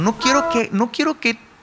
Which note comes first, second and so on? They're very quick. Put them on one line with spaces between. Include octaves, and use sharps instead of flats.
A#4 E4 E5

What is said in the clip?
No quiero que, no quiero que